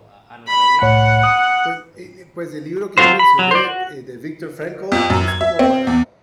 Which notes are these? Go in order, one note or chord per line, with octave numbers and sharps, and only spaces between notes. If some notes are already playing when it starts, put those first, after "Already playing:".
B5
C2 A2 C#5 F#5
D#6
F#3 C4 F4 F#4 C5
B5
F#3
C5 D5
F#4
F2
F#2
G#6
E5
C4
E2